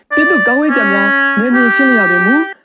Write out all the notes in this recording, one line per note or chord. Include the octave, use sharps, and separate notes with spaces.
D5
C#4
G4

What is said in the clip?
ပြည်သူ့ကာကွယ်ရေးတပ်များနယ်မြေရှင်းလင်းရာတွင်မူ